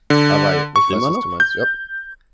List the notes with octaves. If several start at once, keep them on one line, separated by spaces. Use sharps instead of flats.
D3
C#6
G6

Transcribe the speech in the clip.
Aber ich weiß, Immer was noch? du meinst. Ja.